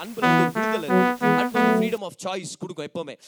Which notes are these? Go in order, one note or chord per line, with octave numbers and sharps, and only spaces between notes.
E3 B3
A3
F#3 B3
E3 G#3 B3
F#3 A3 B3